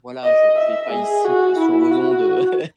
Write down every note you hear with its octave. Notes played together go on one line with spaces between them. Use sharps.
D#5
E5
G#4
F#4
E4
F#4